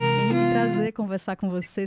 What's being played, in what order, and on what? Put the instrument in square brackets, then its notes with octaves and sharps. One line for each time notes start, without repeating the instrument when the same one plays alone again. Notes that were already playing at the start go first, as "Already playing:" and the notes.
Already playing: [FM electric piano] C3 E3 G#3 [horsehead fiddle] A#4
[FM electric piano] B3 [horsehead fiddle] F4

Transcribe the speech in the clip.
Henrique, prazer conversar com você.